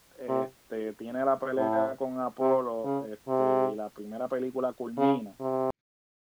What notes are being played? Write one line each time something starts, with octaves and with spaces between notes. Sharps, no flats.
C3
A2
C3
C#3
C3
C#3
C3